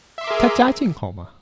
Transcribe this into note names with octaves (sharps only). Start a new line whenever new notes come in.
G#4 A#4 E5 C6 D6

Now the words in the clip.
他家境好吗？